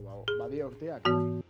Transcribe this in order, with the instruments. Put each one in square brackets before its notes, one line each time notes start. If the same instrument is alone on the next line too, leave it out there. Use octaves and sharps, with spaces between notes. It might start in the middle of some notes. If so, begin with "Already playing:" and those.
Already playing: [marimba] A2
G#4
G#2 E3 B3 F#4